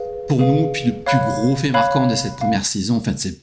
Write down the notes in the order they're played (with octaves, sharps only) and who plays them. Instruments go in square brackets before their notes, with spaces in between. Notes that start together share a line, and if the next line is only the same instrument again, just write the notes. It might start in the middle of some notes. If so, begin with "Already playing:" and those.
Already playing: [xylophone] G#4 B4 F5
G#4 B4 F5
C#5 F5 B5 F#6
C#5 F5 B5 F#6
F5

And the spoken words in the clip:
pour nous, puis le plus gros fait marquant de cette première saison, enfin de cette